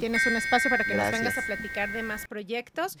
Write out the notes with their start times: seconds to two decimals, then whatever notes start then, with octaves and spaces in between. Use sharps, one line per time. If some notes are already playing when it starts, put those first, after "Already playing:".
0.14 G6 A#6 C7 C#7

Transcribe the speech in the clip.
tienes un espacio para que nos vengas a platicar de más proyectos.